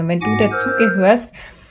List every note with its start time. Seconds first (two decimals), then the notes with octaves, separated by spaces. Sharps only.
0.21 G#2 F#4 F#5 G#5 D6 A#6
0.52 A#4 C5 E6 F6 G6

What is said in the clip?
Und wenn du dazugehörst,